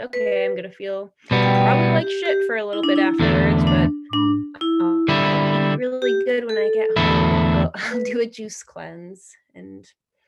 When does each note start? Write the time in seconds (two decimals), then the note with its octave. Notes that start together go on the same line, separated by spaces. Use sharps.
0.13 B4
1.31 B2 G3 B3
1.43 G5
1.55 G5
2.01 G4
2.26 G4
2.73 E4
2.83 D4
2.96 E4
3.19 E2 D3 A3
3.67 D4
4.13 D4
4.61 E4
5.08 D3 G3 E4
6.02 G4
6.49 A4
6.96 E2 D3 A3 E4
7.91 B4